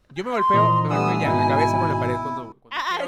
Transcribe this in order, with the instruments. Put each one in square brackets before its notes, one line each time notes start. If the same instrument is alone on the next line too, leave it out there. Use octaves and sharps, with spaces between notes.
[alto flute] C6
[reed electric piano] A#2 E3 [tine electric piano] F3 D#5 A#5
[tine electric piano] G3 A3 D4 [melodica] B3 D#6 E6 [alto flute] G#5
[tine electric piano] G#1 B2 D#4 [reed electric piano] B3 E5 [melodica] E4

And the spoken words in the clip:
Yo me golpeo, me golpeo ya la cabeza con la pared cuando, cuando Ah, quiero